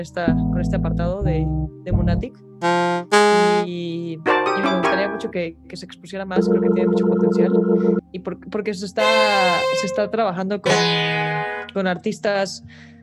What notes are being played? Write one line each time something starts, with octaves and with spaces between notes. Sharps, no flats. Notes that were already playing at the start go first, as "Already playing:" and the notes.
A1 E3 G#3 B3
C2 D#3
G1 C2 G#2 F3
F3
G#3
D#4 F#4 A#4 C5 D5 A5
G4 D#6
C#4 E4 D6
E4 G4 A#4 G#5 C#6
F#3 G#3 F4 A4 A#4
C5
G#3 B3